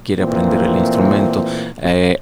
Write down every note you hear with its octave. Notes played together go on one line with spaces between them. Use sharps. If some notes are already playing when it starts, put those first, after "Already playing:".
A#2 E3 A3 A#3 C4